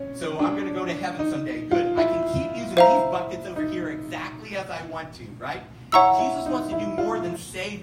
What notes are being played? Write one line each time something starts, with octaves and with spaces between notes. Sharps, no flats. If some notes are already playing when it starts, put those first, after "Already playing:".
Already playing: C#4
D4
D#4
F4
E4
E4 C5 F5 A#5
D#4
E4 C#5 F#5 A#5 C#6 E6
E4
D#4
E4
F4